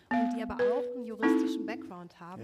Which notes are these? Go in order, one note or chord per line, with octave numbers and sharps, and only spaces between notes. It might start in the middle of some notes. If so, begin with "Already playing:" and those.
B3 F5
B4
C4 D#4 E4 A4